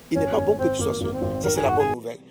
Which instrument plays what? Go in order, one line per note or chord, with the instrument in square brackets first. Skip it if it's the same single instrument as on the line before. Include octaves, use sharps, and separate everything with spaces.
[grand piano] G#1 [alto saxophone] C#4
[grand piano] G#1 [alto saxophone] C#4
[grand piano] G#1 [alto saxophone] C4
[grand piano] G#1 [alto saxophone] A#3
[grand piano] G#1 [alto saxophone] A#3
[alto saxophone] C4
[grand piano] G#1
[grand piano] D#3 [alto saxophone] A#4
[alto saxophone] G#4
[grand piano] G#2 [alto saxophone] F#4
[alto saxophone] G#4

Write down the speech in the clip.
Il n'est pas bon que tu sois seul. Ça, c'est la bonne nouvelle.